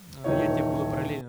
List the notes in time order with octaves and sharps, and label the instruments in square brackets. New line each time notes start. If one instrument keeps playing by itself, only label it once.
[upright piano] D#1 C#2 E3 D#4 E4 C#5